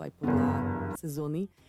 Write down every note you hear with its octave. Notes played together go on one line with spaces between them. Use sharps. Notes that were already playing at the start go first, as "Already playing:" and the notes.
F#1 E2 G2 B3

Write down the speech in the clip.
aj podľa sezóny